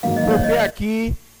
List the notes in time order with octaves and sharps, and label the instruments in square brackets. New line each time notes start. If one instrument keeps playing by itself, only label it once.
[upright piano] G#2 D#3 F#3 A#3 [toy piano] F5
[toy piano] D#5
C#5
D#5